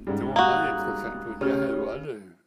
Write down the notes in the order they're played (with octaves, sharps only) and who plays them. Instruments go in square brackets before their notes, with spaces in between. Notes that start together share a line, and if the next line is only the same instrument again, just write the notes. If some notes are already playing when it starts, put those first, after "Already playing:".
[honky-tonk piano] G#2 C#3 G3
[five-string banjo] A#3 F#4 [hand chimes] A#5 D#6 F#6
[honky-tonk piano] C#3 F6 [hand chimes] A3 G4 C#5